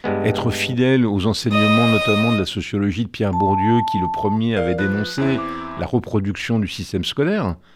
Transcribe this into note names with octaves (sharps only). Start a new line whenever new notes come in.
G2 G3 G#3 B3
D#5 D#6
A5
A#4 D5 F5
F3 B4 F#6
E2 C4 E4
D6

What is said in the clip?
être fidèle aux enseignements notamment de la sociologie de Pierre Bourdieu, qui le premier avait dénoncé la reproduction du système scolaire.